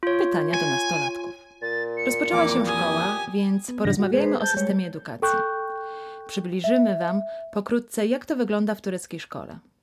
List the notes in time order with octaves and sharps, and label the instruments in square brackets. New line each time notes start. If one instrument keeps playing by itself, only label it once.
[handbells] F4 C#5
[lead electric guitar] G#5
[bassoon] A#2 [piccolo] A6
[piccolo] C#7
[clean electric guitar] F2 E3 A#3 [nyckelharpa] D6
[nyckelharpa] G4 G#5 [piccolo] D#6
[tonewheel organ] B3
G#2 C#3 E3 F#3 D4 A#6
F#4
G#3 G#4 B4 C5
A5 G6
G3 G#3 C#5
[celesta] A4 G5 C#6 F#6 G6
E5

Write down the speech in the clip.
pytania do nastolatków. Rozpoczęła się szkoła, więc porozmawiajmy o systemie edukacji. Przybliżymy Wam pokrótce, jak to wygląda w tureckiej szkole.